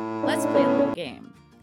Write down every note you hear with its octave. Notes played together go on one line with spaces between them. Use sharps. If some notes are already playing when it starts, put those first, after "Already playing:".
Already playing: A2
C#4 D#4
D4
B3 C#4
C#4